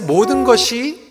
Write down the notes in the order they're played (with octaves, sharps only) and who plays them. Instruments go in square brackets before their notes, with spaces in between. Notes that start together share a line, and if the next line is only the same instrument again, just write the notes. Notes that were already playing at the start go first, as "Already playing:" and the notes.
[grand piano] F#4